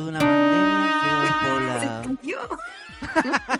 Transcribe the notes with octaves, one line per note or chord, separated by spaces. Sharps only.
D4 D#4